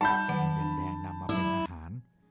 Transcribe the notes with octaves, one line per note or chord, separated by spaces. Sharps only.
G3 D#4 F#5 A5 B5 G6
D#3 F#3 F#5
D4
F#3 E4